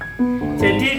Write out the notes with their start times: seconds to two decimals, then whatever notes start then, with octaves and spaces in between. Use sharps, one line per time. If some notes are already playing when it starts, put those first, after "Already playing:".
0.01 G#6
0.19 B3
0.41 D2
0.60 G#1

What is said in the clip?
jadi